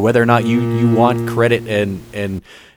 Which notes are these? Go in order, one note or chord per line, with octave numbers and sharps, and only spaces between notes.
A#2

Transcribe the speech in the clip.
whether or not you you want credit and and